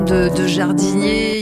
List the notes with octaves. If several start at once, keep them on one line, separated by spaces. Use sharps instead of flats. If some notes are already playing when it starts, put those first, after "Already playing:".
Already playing: C#3 E3 F#3
E2
D3
D3
G3
D4